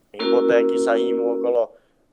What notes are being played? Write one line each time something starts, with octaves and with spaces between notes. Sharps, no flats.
A#3 C#4 E4 F#4 A#4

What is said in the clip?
hypotéky sa hýbu okolo